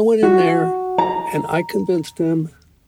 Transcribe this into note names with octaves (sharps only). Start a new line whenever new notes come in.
F#4
A#5